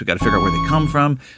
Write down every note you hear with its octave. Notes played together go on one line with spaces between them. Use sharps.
F#1 E3 C#4 C#6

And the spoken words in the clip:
We got to figure out where they come from,